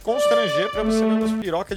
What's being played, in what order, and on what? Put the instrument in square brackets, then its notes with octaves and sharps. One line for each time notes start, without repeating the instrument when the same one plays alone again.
[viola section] D5
A3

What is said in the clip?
constranger pra você ver umas pirocas